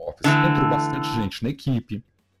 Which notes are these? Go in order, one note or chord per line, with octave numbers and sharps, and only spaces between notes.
D3 E3 A3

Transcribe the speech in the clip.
office, entrou bastante gente na equipe,